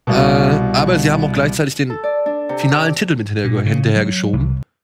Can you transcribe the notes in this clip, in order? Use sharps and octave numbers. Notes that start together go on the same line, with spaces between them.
C2 B2
A4
D5
D4
C3
D6
A#2
C#3
F#3
C2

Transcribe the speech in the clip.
Äh, aber sie haben auch gleichzeitig den finalen Titel mit hinterher, hinterher geschoben,